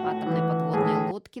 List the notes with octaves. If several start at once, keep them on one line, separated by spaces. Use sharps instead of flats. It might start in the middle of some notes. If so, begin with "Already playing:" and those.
Already playing: A2 F#4
E3
A2 G#4